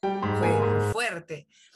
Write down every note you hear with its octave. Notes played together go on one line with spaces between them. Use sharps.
G3 G5
G#2
A#3 G#5
G#2